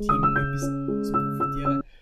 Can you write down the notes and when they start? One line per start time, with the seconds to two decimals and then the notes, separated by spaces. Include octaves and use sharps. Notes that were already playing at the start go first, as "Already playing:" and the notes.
Already playing: G#3
0.09 C#3 D#6
0.23 E6
0.36 C#3 G6
0.62 C#4
0.88 G#3
1.14 C#3 E6
1.39 C#3 E6
1.65 C#4 E6